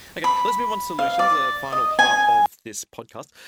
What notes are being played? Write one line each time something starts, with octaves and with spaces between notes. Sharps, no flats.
B5
F5
D5
D#5
G#5